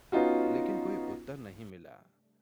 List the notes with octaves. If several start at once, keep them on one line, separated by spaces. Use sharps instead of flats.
B3 C#4 D#4 F4 F#4